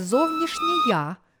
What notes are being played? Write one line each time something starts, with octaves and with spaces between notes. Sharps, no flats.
E6
D#6